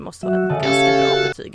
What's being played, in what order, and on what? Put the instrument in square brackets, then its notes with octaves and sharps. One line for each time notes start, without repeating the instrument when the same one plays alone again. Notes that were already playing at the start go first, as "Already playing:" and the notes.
[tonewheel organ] F#3 E5 [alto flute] F#4
[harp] C#3 A3 [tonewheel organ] D#5 F#5 A5
[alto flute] C#4 [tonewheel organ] G4 F5 [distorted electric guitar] A4
[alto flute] F#4 [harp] F#6